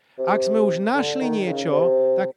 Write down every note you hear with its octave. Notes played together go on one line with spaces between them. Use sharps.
C3
D3
D#3
C#3
C3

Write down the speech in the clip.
ak sme už našli niečo, tak